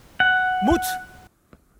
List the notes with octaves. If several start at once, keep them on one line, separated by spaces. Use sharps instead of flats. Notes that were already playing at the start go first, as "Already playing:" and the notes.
F#5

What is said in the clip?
Moed.